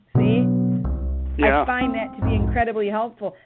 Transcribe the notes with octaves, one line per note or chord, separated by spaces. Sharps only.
B2 D3 F#3 B3
C2
C4
B1 F2 G#2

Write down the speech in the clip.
See? Yeah. I find that to be incredibly helpful.